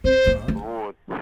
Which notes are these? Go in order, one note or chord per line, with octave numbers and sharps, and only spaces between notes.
C4 C5
A#3
A3